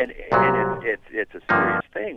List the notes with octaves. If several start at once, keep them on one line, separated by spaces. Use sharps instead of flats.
C2 A#2 F#3
G2 D3 F3 A#3 D#4